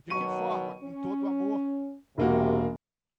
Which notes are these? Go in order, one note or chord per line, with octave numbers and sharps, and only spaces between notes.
B2 D#3 F#3 C#6 D#7
C#4
E1 C3 A#3 F#4